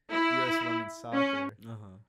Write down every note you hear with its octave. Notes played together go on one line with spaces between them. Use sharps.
E4
C#4